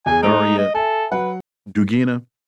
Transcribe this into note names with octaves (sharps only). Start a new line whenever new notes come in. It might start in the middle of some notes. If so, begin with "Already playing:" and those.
E2 G#4 G#5
G#3 A3 D#4 D7
D#5
A4 E5 G#5
F#3 B4 F#5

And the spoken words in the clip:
Daria Dugina,